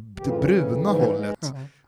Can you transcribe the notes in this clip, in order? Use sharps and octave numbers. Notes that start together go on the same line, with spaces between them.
F2 C#3 E3 G4
F4
C#4
F2 C#3 E3
G#2 E3 A#3
G3
A#3
G3
G#3